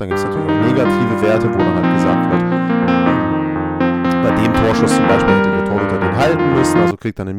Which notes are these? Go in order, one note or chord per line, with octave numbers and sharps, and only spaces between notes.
G2 G4
D#3
D#4
G2
G3 F4
G3
F4
A#2
F3 D#4
F3 C4
D#4
A#2 C4
F3
C4
F3
A#3
F2
C4
F2 D#4
D#3
F2
F3 C4
F3 C4
F2 D#4
F2 C4
A#3
D#3
C4
F2
A#4
G3 A#4
G3
G2
F2 A#4
F4
D#3
F4
F2
D#4
F3 F4